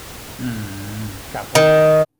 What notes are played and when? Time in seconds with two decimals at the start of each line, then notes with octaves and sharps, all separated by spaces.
1.55 D#3